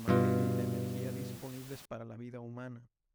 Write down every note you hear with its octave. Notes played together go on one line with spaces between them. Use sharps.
G2 B2 F4